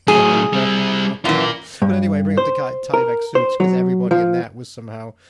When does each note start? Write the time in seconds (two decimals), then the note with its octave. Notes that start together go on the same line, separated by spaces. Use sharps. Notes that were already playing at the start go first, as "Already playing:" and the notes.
0.08 A2 F#3 G#4
0.53 G3 C4
1.25 F#2 E3 F4 A#4
1.82 G2
2.37 C5
2.94 A#4
3.35 C5
3.60 F#3
4.11 F3